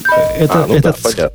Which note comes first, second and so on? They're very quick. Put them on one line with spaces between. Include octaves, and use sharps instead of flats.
G6 B5 D#5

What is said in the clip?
Это, А, ну да, этот, понятно.